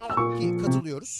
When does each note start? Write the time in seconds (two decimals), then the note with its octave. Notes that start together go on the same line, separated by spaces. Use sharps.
0.10 E6
0.17 A#2 C#6
0.42 F3
0.67 C3